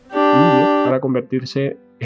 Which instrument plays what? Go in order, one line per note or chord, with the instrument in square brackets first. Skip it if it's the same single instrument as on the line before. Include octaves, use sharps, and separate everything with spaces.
[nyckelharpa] D4 G4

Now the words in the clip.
niño para convertirse